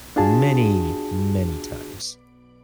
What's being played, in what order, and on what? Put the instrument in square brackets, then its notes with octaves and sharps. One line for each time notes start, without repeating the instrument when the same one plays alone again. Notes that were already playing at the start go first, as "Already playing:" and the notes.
[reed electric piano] D4 F4 F#4 G#4 A5